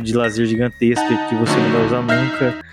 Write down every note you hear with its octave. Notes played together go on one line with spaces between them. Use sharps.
A#6
D#4 F#5 A5
D3 F3 A3 C#4 D#4 F#4
D#4 E5 F6 G6 A#6 C7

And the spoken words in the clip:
de lazer gigantesca que você não vai usar nunca,